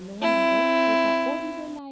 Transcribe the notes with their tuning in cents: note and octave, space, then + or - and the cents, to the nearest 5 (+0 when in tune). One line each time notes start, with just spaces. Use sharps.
C4 +0 E4 +15